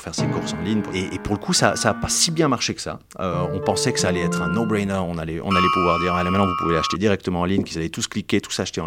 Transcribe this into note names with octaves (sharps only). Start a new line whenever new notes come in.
G2 B2 D#3 G#3 A3 C#7
A#2 F#6
D3
A4
F3
C5
F6
C#6 D#6 E6 D7 F7